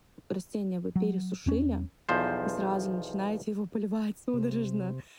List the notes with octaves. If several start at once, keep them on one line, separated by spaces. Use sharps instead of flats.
F#3
E2 C4 C#4
B1 E2 F3 C5
C3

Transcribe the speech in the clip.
растение вы пересушили, и сразу начинаете его поливать судорожно,